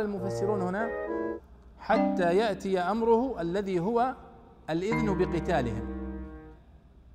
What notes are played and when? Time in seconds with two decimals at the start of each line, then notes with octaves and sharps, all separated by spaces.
0.17 A#2
0.78 D#4 G#4 B4 C#5 D#5
1.07 A#2 C#3 A3 E4
1.93 G3 C4 D4 D5 G5
4.91 C2 D#3 B5 C7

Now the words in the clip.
المفسرون هنا حتى يأتي أمره الذي هو الإذن بقتالهم.